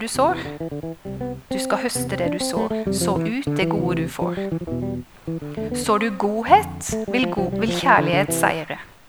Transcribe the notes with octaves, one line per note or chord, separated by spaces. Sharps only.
E2 C3
E3
D3
E3
D3
E3
C2 C3 G3
B3
C4
E2 C3 B3
C4
D4
C4
A3
A3
F2 C3 G3
F3
E3
D3
E3
D2 C3
F3
G3
E3
F3
E2 B2 E3
G3
E3
D3
E2 D3 A3
B3
C4
F2 D3
A3
G3
F3
C2 C3 F3
G3
F3
F3
D3
D3
C3 E3